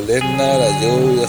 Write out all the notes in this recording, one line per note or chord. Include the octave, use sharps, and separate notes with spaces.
D3 F#3 G#4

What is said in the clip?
Lesnar, a Joe, a